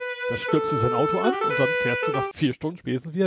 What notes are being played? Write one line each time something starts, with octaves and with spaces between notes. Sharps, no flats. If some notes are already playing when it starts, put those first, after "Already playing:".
Already playing: B4
A4
F#4
G4
A4
B4
A4
G4